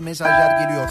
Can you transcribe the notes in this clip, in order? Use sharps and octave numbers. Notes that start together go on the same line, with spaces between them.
E4 G5